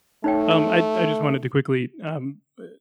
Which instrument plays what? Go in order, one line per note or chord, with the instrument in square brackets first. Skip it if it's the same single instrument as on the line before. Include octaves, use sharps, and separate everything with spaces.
[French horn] A3 [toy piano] D#4 C#5 G5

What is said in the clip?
Um, I I just wanted to quickly um,